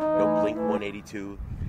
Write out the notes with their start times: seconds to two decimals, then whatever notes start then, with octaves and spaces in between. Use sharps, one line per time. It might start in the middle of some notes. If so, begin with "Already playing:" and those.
Already playing: D#4
0.10 E3 A3 E4
0.50 E3 A3 E4